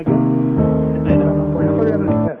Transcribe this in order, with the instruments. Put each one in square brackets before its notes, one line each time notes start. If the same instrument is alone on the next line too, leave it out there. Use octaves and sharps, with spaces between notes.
[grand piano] C3 D#3 A#3
D#2 D#3 A3 C4 D#4
D#2 D3 G3
G2 D#3 G3
A2 A3 D4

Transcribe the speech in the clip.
نقل اللي تقرا منقول نقل ولا من الكتاب؟